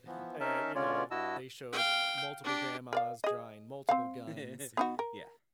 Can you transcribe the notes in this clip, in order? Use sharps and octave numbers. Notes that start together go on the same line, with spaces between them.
E3 F3 B3
C#4 D#4 A#4 E5 A5
D3 G#3 C#4 F4 C#5 D5
G2 E4 F#4 D#5 A5 E6
F5 G5
D4 G4
A#4 D5 F5
G#4 D#5
C4 C5 F5
B3 D#4 F#4
A#4